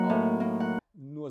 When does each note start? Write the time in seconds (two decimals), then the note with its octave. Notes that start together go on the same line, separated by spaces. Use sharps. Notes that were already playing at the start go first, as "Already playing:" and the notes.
Already playing: F#3 A#3 D#4 F#5
0.10 A2
0.40 A#3
0.60 F#5